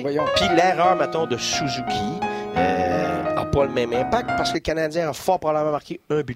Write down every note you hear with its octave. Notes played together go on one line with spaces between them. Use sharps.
C5
C#5
D#5
F5
F3 F#5
F3 D#5
A#2
C2 F5
G#3 F#5
G#3 G#5
F2 F#5
F#5
D#3 D#5
F5
F3 D#5
A#2 G#5
C2 F#5
C2 F5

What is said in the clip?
Voyons. Puis l'erreur, mettons, de Suzuki n'a pas le même impact parce que le Canadien a fort probablement marqué un but